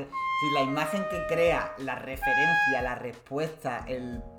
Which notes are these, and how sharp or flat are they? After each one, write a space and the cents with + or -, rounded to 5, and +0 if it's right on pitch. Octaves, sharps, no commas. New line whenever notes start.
C6 +20
D#5 -10
G#5 -5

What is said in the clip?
Es decir, la imagen que crea, la referencia, la respuesta, el